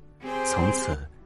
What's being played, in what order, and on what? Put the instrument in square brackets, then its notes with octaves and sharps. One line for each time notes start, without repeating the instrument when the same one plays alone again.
[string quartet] C4 G4 G#4 C5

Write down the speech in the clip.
从此